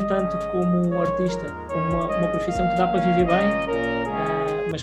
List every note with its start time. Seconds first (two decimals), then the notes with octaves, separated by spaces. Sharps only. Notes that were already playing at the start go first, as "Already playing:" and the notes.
Already playing: D#5
0.11 C#3 G#3 C#4
0.50 G#2 G#3 C#4
0.90 D#3 G#3 C#4 C#5
1.29 G#2 F3 G#3 A#4
1.69 D#3 C#4 C#5
2.08 G#2 G#3 C#4 D#5
2.48 A#2 A#3 C#4 F5
2.88 C#3 A#3 C#4
3.27 C#3 F3 A#3 C#4 D#5
3.67 A#2 A#3 C#4 A#4
4.06 C#3 G#3 C#4 G#4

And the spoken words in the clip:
tanto como um artista, como uma, uma profissão que dá para viver bem, uh, mas